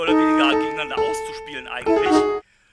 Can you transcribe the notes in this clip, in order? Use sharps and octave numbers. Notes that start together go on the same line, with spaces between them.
D#4 A4
A4
A4
E4 A4
G#4
D#4 F#4
G#4